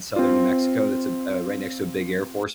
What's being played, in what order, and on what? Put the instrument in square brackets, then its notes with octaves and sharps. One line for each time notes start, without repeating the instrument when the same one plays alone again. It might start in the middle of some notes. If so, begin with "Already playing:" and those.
[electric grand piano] C4 F4